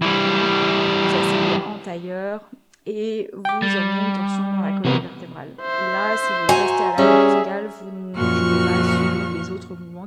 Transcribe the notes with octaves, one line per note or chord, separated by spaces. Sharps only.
E3 G3
G5 D6
G3 A6
C3 E3 B3 F#4 A#4
C5 E5
F#4 G#5 A#5
G3 C#4 G#4 E5
F#2 A#2 F3 F#4 C#6 F6